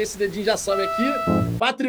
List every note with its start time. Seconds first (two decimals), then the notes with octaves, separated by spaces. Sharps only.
0.71 E5
1.27 F2 G#2
1.41 A#1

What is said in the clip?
esse dedinho já sobe aqui. Quatro